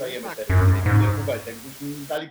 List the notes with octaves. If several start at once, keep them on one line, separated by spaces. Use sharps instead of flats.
F#2
G#2